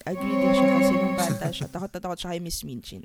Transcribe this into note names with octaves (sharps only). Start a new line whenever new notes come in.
G3 C4 C#5